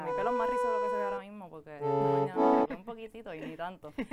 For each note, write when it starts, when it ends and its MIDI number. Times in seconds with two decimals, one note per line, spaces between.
0.06 1.17 71
1.81 2.24 49
1.81 2.24 69
2.36 2.63 59
2.36 2.63 61
2.36 2.63 64
2.36 2.63 69